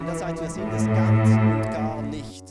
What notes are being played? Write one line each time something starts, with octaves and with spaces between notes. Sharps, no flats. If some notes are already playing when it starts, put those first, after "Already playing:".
Already playing: E3
A2